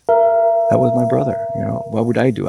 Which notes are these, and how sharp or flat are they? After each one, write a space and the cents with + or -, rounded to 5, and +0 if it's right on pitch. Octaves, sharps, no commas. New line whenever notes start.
A#4 +0 E5 +35